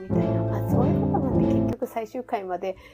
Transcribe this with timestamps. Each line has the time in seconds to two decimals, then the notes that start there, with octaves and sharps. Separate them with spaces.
0.09 A1 A2 F3
0.69 F2 D3 G3 C4
1.30 A1 A2 F3 C4 E4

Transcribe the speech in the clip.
みたいな。まあそういうこともあって結局最終回まで